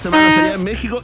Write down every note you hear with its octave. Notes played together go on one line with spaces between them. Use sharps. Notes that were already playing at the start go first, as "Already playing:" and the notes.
D#4